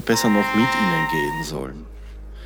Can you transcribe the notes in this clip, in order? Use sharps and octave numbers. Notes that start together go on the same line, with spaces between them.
C4 A#5
A#5